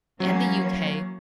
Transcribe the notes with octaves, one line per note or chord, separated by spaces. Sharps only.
E3 F#3 A#3 C#4